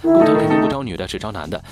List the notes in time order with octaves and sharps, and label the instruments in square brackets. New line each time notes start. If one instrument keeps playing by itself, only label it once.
[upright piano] D#3 [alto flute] E4
[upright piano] A3 D#4 A4
D#3
A3 D#4 A4